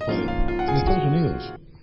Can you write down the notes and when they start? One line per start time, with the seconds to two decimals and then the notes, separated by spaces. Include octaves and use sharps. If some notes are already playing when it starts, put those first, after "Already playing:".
0.01 D#5
0.08 G#2 F3 A#3 C#4 F4 F5
0.28 F4 F5
0.48 F4 F5
0.59 F#5
0.68 G#4 G#5
0.87 F#4 F#5